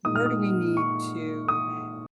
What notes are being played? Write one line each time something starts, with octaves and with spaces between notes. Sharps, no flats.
A#2 G#3 D#4 D#6
F6
D#6
C#6
D#6